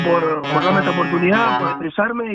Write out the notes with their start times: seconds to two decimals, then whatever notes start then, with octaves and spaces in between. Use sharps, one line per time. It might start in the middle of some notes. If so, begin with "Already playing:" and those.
Already playing: C#3
0.44 C#3
0.50 D3
0.60 F3
0.70 D3
0.81 C#3
1.32 C#3
1.44 B2
1.59 C#3